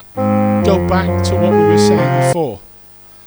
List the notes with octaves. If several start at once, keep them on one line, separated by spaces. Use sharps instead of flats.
G#2 C4
F2 F3
F#2 F3
G#2
G#4
G#2
C3 F3